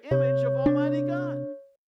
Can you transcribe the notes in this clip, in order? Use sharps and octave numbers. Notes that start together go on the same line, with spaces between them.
C3 C#5
D4